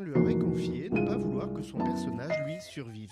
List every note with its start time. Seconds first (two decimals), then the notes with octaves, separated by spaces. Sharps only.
0.15 F1 E2 G#2 A#3 F#4 C7
0.92 C2 G2 G#3 F4 F5 D#7
1.77 F#2 B3 E4 A5
2.30 D#5 C7